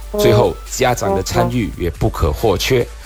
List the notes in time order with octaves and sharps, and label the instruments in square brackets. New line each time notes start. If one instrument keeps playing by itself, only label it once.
[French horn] G#3
G3
F3